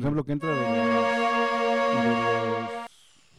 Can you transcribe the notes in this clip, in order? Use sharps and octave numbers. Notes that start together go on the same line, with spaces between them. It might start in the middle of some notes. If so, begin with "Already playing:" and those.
A#3 C#5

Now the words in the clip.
ejemplo que entra de las de los